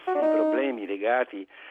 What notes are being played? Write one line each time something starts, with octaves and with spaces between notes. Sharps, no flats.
F#4
D4
D#4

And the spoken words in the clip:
i problemi legati